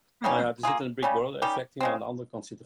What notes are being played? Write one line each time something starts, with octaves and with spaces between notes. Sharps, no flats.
D#3 G3 A#3 C#4
A#3 F4 G#4
C#3 G3 C#4
D#3 G3 C#4 G4
C#3 G#3 C4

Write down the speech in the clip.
Nou ja, er zit een Big Brother effect in, aan de andere kant zit er